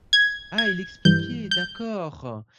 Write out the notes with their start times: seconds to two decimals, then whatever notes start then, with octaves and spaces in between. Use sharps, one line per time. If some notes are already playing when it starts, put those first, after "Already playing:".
0.13 G#6
0.58 G#6
1.05 G2 E3 G3 G6
1.51 G6